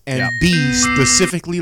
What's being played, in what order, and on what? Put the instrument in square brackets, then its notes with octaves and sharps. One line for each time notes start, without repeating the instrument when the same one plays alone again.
[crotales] A#6
[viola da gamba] B3 [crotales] G6 C7 D#7
[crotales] D6 E6 C7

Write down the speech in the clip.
and Yeah. b specifically